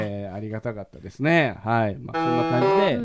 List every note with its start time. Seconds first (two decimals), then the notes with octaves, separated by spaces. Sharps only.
2.14 E3
2.61 G3